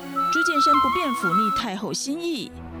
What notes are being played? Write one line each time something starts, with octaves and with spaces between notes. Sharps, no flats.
E6
F6
E6
C6
C#6
F6
E6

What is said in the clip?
朱见深不便忤逆太后心意，